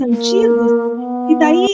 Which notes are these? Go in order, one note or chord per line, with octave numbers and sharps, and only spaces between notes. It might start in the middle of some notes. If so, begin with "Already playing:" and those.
A#3
B3